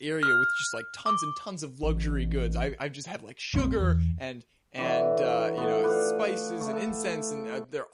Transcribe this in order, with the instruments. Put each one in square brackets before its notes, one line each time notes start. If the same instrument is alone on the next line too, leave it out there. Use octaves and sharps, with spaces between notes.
[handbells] F6
D6
[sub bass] A1
[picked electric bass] A#1 F#2 D3 C4
E2
[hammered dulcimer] D3 E3 F#3 E4
A3 B3 F4 A4
B4 D5 F5 F#5
A3
A4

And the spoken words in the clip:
area with just like tons and tons of luxury goods. I, I just have like sugar and, and, uh, you know, spices and incense and uh, they're